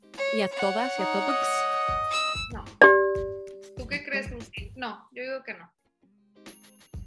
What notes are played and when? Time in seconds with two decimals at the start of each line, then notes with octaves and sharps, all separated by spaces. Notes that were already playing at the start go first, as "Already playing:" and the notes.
0.18 C#5
0.52 C#5 F#5
0.98 D#4
1.28 D#5
2.11 E6
2.82 G4 D5